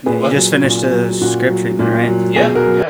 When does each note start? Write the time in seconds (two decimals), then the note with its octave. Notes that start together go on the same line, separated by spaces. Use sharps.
0.06 A#2 G#4 B4
0.35 F#3
0.64 A#2
0.93 F#3
1.21 A#2 F#4
1.50 F#3
1.79 A#2
2.08 F#3
2.36 B2 G#4
2.55 F#4 A#4
2.66 F#3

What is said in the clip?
Yeah, you just finished a script treatment, right? yeah, yeah.